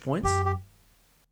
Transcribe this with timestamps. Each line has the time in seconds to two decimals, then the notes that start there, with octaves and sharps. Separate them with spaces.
0.23 F#2 G4
0.46 G4